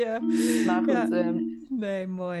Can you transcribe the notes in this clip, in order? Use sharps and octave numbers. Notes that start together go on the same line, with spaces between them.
A#3 D#4 E4